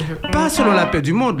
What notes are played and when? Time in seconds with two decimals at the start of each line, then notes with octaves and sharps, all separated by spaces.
0.24 F#3 D4
0.57 G#3 C4 D#4 F4
0.85 D#5 E5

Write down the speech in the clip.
Pas selon la paix du monde.